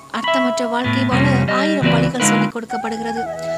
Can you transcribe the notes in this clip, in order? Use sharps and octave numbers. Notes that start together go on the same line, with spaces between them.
E5 B5
A2 B3
F2 C3 G3 A#3 C#4
G3 D#5
C#2 E3 C4 F#4 B4 D5
D3 G#3 D#4 F4 A#4 B4